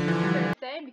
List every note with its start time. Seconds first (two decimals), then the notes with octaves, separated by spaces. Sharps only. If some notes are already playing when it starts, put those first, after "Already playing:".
Already playing: D3 F3
0.08 E3
0.23 G3